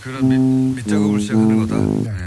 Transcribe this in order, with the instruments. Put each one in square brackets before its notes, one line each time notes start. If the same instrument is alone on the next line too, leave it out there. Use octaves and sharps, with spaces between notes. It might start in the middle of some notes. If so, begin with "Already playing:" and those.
[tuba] C3
G#2
A2
G#1